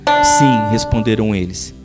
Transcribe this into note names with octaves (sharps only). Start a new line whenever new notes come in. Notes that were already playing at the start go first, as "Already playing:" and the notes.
D4